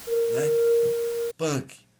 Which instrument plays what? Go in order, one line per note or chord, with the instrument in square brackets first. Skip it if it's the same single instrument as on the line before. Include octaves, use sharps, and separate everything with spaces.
[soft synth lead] A#4